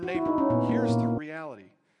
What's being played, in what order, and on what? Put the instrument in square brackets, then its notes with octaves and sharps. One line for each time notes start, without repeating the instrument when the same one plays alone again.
[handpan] F#4
E4
D#4
C#4
A#2 B3
A#3
A#2